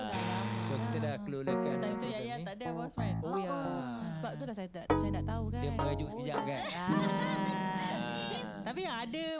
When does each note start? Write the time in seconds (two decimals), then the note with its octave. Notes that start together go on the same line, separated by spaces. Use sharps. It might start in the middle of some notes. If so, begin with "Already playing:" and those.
0.13 A2 A#4
1.47 F#3 A#3
2.65 E3
2.98 A1
3.33 G4
3.49 C#5
3.65 F3
4.90 F#1 D#4 G#4 B4
5.79 C#3 D#4
6.34 A3 C#4 A4
6.87 D#3 F3 G3 G#3 B3 D#4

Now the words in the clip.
dah lama so kita dah kelolakan Time tu Yaya ni. tak ada Abang Osman Oh ya. Sebab tu dah saya tak saya nak tahu kan Dia merajuk sekejap kan. Ah. Tapi yang ada